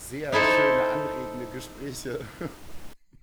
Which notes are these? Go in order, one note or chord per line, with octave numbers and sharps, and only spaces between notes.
D#4 E4 A4 C5